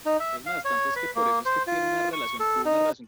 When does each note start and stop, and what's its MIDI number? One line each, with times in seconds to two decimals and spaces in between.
0.06 0.17 63
0.20 0.36 76
0.46 0.60 77
0.65 0.94 73
0.96 1.11 71
1.16 1.39 58
1.45 1.63 72
1.67 2.09 65
2.13 2.37 85
2.40 2.62 69
2.65 2.89 63